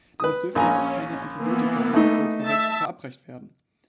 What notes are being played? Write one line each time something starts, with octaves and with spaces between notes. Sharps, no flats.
B4 D#6
A#1 C#4 G#5 A#5
E3 A#3 B3
A3 D#4
E5 A5